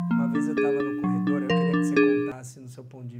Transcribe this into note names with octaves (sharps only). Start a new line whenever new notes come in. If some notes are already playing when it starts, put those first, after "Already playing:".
Already playing: F3
A#3
D4
D4 G#4
D4
F#3
D4
F3 A#4
D4
D4 G#4